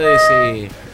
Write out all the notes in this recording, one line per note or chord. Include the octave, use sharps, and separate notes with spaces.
D#5